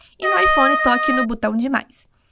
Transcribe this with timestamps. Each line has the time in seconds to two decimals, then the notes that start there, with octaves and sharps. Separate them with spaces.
0.23 D#5
0.78 D#5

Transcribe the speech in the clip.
e no iPhone, toque no botão de mais.